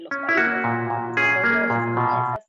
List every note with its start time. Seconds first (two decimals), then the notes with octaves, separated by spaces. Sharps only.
0.11 C#4
0.29 E4
0.37 A#3 F#4
0.64 A#2
0.90 A#2
1.17 C#4 G#4
1.44 A#3
1.70 A#2
1.97 B2